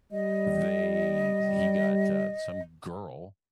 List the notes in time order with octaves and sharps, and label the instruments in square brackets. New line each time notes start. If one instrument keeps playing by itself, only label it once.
[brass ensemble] G3 [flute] D#5